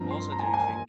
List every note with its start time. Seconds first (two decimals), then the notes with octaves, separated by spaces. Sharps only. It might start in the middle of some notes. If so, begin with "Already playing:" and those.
Already playing: G2 F3 C4 A#5
0.11 C6
0.32 A#5
0.39 G#5
0.46 A#5
0.54 G#5